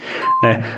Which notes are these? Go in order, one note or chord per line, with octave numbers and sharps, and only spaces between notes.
C6